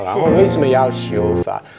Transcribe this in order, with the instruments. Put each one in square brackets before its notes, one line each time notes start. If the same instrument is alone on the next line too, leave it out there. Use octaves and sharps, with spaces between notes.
[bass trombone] E2 [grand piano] A#2 F3 C4
[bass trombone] F2